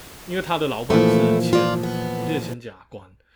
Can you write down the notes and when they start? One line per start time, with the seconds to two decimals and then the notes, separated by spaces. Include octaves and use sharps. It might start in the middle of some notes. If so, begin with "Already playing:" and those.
0.90 A#2 E3 F3 A3 E4
1.53 F4 D5
1.83 B3